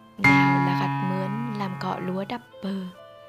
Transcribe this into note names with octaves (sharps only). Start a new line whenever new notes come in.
C#3 C7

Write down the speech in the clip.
Nào là gặt mướn, làm cọ lúa đắp bờ.